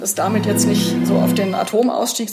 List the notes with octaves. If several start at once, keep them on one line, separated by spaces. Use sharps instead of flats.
A2 F3 G#3 B3 A#5
C6